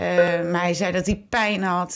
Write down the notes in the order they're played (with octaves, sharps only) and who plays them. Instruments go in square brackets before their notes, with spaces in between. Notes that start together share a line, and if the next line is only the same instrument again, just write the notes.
[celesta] C5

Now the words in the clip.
maar hij zei dat hij pijn had.